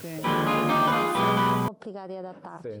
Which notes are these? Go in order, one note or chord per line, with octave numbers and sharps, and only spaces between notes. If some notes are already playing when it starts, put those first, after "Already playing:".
D#2 D3 F3 G#3 G4 B4
F4 G#4
D#4 G4
B4
F4 G#4
B1 B2 G#3 G4 B4
G4 B4